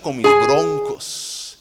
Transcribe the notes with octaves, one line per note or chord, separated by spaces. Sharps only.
G#4 G#5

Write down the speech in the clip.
con mis broncos.